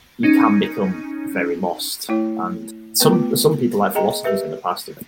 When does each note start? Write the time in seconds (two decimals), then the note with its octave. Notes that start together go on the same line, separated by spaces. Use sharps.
0.23 C#4 D#4
2.09 A3 E4 C#5
3.00 A3 B3 B4 G5
3.13 F4
3.95 G#4 D#5 G5 A#5
4.24 G4 A#4 B4 E5